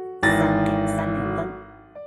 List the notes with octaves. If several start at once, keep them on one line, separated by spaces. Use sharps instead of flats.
G#1 E3 A6 A#6